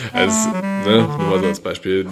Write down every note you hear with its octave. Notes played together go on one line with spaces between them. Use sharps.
B3
A3
F#3
G3
E3
D3
E3
F#3
G3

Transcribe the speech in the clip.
Also, ne, nur mal so als Beispiel.